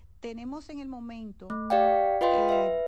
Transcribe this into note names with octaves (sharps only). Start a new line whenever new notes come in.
A3
G4 D5 F5 G5
F4 B4 D#5 F5 G5 C6
B4 E5